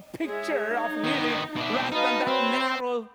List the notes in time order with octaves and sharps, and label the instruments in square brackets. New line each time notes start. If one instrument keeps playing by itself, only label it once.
[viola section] G#3 G#4 E5 [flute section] C#5
[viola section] D#4
[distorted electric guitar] D#3 B3
[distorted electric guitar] B2 D4 [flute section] E5
[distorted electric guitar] D#4 [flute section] F#4 B4 B5 [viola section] D#5 F5 A5
[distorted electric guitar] C4 [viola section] C5 C#5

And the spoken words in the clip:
picture of healing rather than that narrow